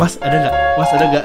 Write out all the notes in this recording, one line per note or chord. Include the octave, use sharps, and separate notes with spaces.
C#5 F5
C#5 F5
F5 G#5
G#5